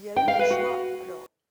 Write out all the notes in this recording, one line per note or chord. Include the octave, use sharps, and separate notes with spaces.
G5
F5
B4
F#4